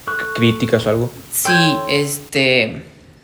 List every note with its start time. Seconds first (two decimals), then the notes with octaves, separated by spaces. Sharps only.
0.07 A4 C#6 F#6
1.45 A4 C#5 G5 C6 G6 G#6